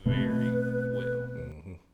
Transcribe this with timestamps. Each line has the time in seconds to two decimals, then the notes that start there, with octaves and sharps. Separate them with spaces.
0.06 B2 A3 C4 B4
0.94 B4